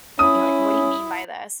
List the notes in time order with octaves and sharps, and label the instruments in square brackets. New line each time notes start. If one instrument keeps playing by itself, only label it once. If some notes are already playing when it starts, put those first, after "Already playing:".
[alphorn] C#4 [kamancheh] E4 [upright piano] D#6